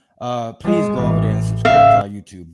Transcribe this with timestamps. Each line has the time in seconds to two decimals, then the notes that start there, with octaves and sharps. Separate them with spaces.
0.64 G#3
0.96 A1 E3
1.65 A2 C#3 E5 F5